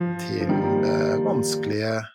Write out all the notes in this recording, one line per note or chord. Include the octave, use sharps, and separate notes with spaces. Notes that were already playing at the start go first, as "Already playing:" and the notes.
Already playing: F3
F3
D#3 G3
G3 A#3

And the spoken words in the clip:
til eh, vanskelige